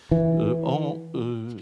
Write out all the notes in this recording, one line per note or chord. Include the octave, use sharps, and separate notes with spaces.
E3